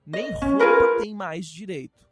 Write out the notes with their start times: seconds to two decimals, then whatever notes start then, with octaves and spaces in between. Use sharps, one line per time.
0.13 D#5
0.42 C#4
0.59 F4 G#4 A#4 B4